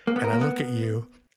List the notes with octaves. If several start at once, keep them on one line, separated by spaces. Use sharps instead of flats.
A#3
B3
A#4
A#3
B3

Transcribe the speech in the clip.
And I look at you